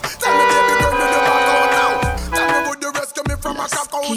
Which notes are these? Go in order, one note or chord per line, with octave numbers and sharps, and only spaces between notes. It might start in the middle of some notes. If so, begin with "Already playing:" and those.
G3 A#4 B4
C4 C#4 G#4 B4 F#5 G5
E4 B4 G#5